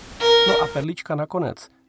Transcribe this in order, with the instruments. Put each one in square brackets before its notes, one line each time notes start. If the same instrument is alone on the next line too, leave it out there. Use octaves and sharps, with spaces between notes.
[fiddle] A#4